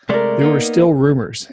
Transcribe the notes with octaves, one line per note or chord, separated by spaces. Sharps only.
C3 G#3 A3 A#4 D5
A#3 B3 D#4